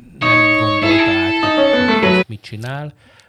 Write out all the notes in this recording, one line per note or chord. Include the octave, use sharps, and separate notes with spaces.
D#4 C#5
E4 A4
G#4
A4
D#4
C#4
B3
A3
F#3 B4